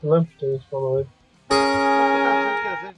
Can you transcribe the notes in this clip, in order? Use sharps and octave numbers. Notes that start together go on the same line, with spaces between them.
C#4 G#4 A#4 G#5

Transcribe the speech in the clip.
lamp que a gente falou antes. É. Uma contratação interessante